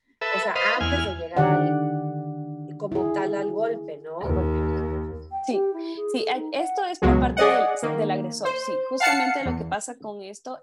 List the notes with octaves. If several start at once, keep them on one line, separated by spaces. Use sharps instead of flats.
A4 B4 E5
B4 C5 D#5 F5
E2 G#5 F6
D3 D#3 G4 D5 F#5
E4 G#4
D#2
G5
G4
E4
G#4
A4
D#4
F#5
C#2 B2 F#3 G#3
G#4 D5 D#5 F#5
D#3 A#3
C5
F5 F#5 A5 C7 C#7
E2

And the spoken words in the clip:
O sea, antes de llegar al, como tal, al golpe, ¿no? Al golpe. Sí, sí, esto es por parte del, del, agresor, sí, justamente lo que pasa con esto